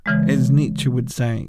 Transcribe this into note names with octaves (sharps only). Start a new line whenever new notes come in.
C#3 E3 G#3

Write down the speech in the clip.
as Nietzsche would say.